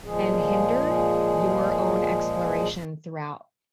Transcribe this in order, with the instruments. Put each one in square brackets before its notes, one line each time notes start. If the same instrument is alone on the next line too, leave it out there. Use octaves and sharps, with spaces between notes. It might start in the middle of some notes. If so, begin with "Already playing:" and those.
[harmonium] A#2 F3 G#3 G#4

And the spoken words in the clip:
and hindered your own exploration throughout